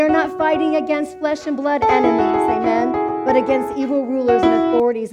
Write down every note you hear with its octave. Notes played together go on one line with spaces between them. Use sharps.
F#4
F#4
F#4
F#4
A4
G#4
E4
F#4
G#4
F#4
E4
F#4
G#4
G#4
A4
G#4
F#4
E4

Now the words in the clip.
are not fighting against flesh and blood enemies, amen, but against evil rulers and authorities